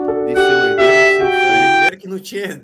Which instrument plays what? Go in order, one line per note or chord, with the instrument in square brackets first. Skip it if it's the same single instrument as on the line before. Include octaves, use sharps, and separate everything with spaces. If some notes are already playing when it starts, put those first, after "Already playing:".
Already playing: [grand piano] D4 F#4
A4
[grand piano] G4 [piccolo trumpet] F#5
[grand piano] G4 [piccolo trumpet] E5
[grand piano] F#4 [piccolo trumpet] G5
[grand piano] E4